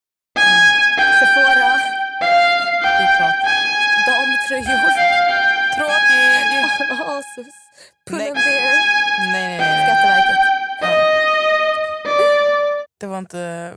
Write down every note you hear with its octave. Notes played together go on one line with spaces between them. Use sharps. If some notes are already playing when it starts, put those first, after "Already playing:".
G#5
G5
F5
G5
G#5
G5
F5
G5
G#5
G#5
G5
D#5
D5